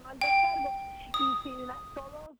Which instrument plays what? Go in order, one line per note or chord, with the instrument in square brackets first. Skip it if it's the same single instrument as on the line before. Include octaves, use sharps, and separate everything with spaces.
[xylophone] G5
D#6